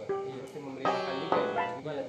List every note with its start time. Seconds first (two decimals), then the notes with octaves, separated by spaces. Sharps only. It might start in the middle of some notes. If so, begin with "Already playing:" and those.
0.09 G4
0.85 F#3 G4 D#5 G#5 D#6
1.32 G#3 A3 D4 F4 B4
1.56 F5 A5 B5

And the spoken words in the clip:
Bos. Iya. Seperti membeli makan juga itu. Bagaimana